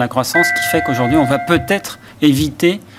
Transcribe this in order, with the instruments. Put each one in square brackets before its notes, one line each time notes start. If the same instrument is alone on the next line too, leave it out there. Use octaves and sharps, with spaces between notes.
[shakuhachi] F5 [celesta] G6 B6